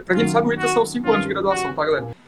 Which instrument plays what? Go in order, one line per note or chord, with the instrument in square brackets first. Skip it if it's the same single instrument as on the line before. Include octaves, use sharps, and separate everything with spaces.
[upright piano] F#2 D#3 F#3 [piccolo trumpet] F4
[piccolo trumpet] F#4
[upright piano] G2 D#3 G3 A#3 C#4 [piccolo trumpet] F4
[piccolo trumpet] F#4
[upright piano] A#2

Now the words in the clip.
Para quem não sabe, o ITA são cinco anos de graduação, tá, galera?